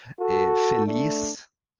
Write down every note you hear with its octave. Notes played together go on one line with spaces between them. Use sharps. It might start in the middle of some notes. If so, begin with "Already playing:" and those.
F#4 A4
A3 D4